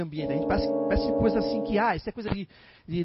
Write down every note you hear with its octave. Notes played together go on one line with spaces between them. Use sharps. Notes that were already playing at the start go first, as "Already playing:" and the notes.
C#3 A3 C#4 D4 A#4 C#5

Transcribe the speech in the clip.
ambiente. A gente parece, parece coisa assim que, ah, isso é coisa de, de,